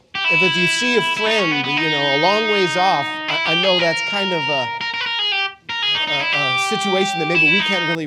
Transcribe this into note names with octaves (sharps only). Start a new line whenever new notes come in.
G4
E4
E4
D#4
C#4
B3
B3
D#4
E4
G4
G#4
A#4
A#4
A#4
B4
A#4
G#4
G4
A#4
G#4
D#4
D#4
E4
G4
E4
D#4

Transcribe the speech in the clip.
if, if you see a friend, you know, a long ways off, I, I know that's kind of a, a, a, situation that maybe we can't really